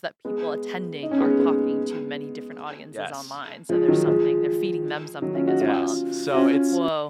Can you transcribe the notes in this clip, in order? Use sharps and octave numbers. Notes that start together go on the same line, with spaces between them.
G#3 B3
D#4
C#4
G#3 B3
G#3 B3
F3 G#3
D#3 F#3
F3 G#3
D#3 F#3
C#4 F4
D#4 F#4
C#4 F4
F#4
C#4 F4